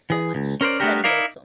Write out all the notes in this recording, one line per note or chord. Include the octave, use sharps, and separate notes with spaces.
E3 G#4
C#2
C#4 A#4 C5 D5
A3 B3 D4 F#4 G4 A#4
D#4 E4 A#4 D5 F5